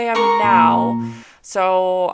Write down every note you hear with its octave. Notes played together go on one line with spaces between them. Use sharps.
A#4 A#5 C#6
A#2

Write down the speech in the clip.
am now. So